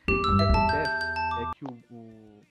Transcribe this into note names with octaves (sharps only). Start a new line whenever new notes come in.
E2 G4
G2 E6
E5
E2
A5
G6
G6
G6
A5
D6